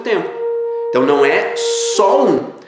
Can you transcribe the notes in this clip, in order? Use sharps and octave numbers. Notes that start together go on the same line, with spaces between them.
A#4
A#4
A#4
G4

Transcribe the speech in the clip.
tempo. Então não é só um,